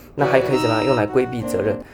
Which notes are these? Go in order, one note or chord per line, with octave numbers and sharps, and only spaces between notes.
E3 C#4 E4 F#4 B4 D5
D#4 A#5 E6
F#4
A#3 C4 D4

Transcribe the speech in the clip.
那还可以怎么样用来规避责任？